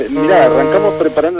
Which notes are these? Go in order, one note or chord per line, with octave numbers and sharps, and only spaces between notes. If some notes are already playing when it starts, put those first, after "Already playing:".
D#3